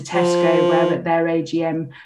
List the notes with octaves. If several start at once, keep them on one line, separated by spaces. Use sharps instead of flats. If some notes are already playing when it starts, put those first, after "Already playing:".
F3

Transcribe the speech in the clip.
Tesco, where at their AGM